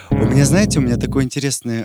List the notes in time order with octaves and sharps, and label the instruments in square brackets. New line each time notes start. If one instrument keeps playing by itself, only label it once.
[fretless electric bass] B1 G#2 C#3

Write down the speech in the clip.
У меня, знаете, у меня такой интересный...